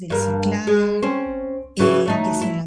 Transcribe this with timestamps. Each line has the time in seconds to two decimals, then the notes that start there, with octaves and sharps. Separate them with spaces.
0.10 G2 A#3
0.67 G#3
1.02 C4 C#4
1.79 C#3 E3 F#4
2.06 F#3 A3 D#4
2.41 E4